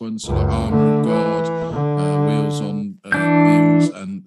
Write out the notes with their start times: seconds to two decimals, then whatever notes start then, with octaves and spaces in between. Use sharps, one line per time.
0.25 C#2 F#2
0.68 D3 A3
1.06 E3
1.73 D3
3.12 E3 D4 G6